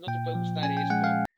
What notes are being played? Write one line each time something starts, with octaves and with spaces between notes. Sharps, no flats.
A#2 G5
F3
C#4 G#5
G5
G#3 F#5
F5